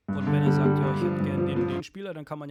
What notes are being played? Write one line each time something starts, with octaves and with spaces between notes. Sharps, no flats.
G2
D3
G3
G3
G2
F3
G2
F3
F3